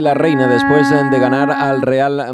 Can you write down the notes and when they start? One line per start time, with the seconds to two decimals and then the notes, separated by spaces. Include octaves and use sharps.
0.02 C#4
1.35 C#4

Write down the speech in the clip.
la Reina después de ganar al Real